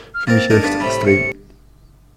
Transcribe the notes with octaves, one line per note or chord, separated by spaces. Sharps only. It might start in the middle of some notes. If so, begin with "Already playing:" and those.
F6
A#3 C4 A#4 A6
D4 D#4 A#4
G2 B3 D4
A2 C3 G3 B5
C#7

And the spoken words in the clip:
für mich hilft es extrem.